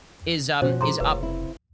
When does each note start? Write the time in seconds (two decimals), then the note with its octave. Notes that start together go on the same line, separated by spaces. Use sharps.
0.62 B2 F3 C#4 F#4 C5
0.81 A2 F3 G#4 A#5 C6
1.01 F1 A#3 F4 B4 C#5
1.20 C#3 C4 E4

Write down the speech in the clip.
is um, is up